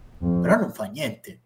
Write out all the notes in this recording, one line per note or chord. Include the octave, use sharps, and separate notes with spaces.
F2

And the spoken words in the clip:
però non fa niente.